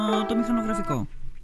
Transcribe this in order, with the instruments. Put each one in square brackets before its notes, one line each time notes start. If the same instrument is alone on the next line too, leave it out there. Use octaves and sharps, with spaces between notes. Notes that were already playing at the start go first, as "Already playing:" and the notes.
Already playing: [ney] E4
[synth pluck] A4
G4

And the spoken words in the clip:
το μηχανογραφικό.